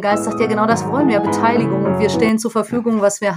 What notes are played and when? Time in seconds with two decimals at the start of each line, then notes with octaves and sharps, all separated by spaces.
0.11 A2 G#3 B3 E6
0.21 E6
0.31 D#6
0.40 B2 A3 C#6
0.69 G#2 D#3 F#3
0.98 A2 E3 G#3 A5
1.08 F#5
1.18 G#5
1.26 G#2 E3 G#3 B3 B5
1.55 C#3 E3 A3
1.85 F#2 C#3 F#3
2.13 A2 E3 B3